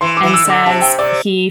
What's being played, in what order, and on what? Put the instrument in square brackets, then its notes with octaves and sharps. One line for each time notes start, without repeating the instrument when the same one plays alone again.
[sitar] E3 [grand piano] C6
[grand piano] D6
[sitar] E3
[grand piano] E6
[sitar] D3 [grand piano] D6
[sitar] C3 [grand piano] A5
[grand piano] G5
[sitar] C3 [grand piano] D5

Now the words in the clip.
and says he